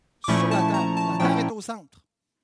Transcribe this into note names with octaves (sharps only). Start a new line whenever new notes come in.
D6
A#2 F3 A3 C#4 E4 C#6
A5
A#5
A5
A#2 F3 A3 C#4 E4 G5